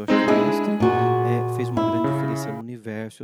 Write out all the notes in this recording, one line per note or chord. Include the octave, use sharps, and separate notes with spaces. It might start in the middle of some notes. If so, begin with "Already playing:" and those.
G#3 C4 D#4
G#3 D4 E4 G#4
A#2 F#4
E4
C#3